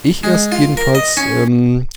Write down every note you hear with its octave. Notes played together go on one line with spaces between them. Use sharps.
G#3
F4
A#4
D#5
C#4